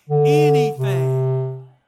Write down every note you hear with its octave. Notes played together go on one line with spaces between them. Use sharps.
D3
C3